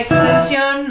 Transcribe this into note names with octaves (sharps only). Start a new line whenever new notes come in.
E3 E4
D4
E3 E4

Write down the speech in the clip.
extensión